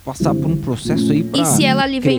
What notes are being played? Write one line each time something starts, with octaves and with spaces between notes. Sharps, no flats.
D3 G3 C4 E4
A#2 F3 A3 C#4
D3 F#3 A3